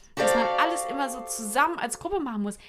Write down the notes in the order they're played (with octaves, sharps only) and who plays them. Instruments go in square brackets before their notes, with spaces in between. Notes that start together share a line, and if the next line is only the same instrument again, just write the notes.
[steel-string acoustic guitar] F#4 G4 A4 C5 D5 F5